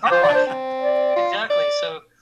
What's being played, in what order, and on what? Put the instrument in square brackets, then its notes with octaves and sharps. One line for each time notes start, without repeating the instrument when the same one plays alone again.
[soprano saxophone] F4 [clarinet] C5
[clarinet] D5
[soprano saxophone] D4 [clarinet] C5
[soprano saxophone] C4
[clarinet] D5
[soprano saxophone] F4
D5